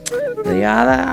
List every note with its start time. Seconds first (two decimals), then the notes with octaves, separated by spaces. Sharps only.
0.11 B4
0.19 D5
0.27 B4
0.36 A4
0.44 G#4
0.52 F#4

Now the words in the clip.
de dir, ara,